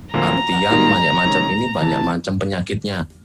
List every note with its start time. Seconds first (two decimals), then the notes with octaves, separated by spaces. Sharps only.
0.14 D2 D3 F3 A#3 A#5
0.69 G#2 D#3 G3 A#3
1.24 C3 D#3 G#3 C#4
1.79 E2 C3 E3 A5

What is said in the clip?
Artian banyak macam ini banyak macam penyakitnya,